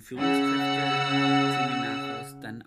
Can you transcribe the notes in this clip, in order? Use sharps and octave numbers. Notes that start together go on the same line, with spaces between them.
C#3 F#5 E6